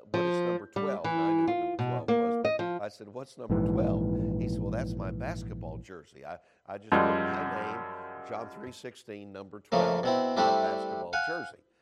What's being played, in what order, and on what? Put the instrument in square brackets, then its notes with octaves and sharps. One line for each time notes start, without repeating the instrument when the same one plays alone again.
[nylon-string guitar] F3
G3
E3
F4
B2
A#3
D#5
F3
[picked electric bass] A#1 G#2 E3
[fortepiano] F#2 F3 G3 G#3
[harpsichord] C#3 F3 A3 A#3
B2 C4 E4
G3 A3 C4 D4 E4 G4
F5 F#5 G#5